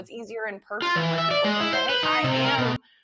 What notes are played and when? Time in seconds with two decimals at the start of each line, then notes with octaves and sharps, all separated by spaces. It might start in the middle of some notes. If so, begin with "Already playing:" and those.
0.82 F4
0.96 E3
1.18 E5
1.31 D5
1.44 G#3
1.60 E4
1.73 C5
1.89 B4
2.03 D#4
2.24 C3
2.45 A#4
2.58 B2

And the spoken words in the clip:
it's easier in person when people can say, Hey, I am